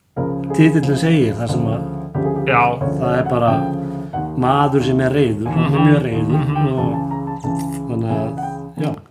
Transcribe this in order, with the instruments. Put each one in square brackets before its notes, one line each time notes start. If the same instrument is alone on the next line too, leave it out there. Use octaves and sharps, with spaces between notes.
[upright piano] C#2 C#3 F3 A#4
G#4
C#2 C#3 F3
D2 C#3 F3
D2 C#3 F3 G4
G#4
G4
G#4
D2 C#3 F3 C#5
C#5
F#5
D2 C#3 F3 G5
D#2 D#3 F#5
G5
D#2 D#3
D#2 D#3 G#5
G5
D#2 D#3
G5
G5
C#2 C#3 E3 A5
A5
A#5
A5
C#2 C#3 E3 A5
C#2 C#3 E3 G#5
F#5
G5
C#3 E3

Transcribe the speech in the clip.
titillin segir það sem að já, það er bara maður sem er reyður og Mhm, mjög reyður og þannig að, já.